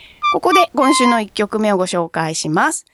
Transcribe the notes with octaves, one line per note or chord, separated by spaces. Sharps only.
D6
D6
C6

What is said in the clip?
ここで今週の1曲目をご紹介します。